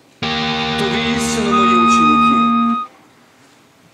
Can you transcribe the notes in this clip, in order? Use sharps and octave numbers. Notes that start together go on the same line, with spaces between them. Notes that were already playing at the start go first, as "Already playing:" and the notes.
A#3 G4
D#6